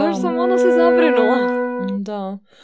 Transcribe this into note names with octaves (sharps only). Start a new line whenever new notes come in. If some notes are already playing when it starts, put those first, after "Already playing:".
B3 B4